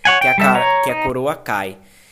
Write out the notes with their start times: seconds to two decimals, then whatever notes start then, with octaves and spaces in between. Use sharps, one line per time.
0.05 C#5 F#5 G#5
0.21 G5
0.38 G3 A4 E5
0.55 C#5 A#5
0.89 D#4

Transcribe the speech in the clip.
que a, cara, que a coroa cai.